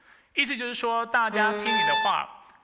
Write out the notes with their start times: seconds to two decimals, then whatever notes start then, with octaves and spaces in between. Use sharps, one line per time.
1.32 G#3
1.65 A5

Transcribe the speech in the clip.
意思就是说，大家听你的话，